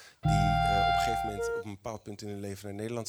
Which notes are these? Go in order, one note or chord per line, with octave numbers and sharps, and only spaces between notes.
A#1 D#3 F5 G5
A#4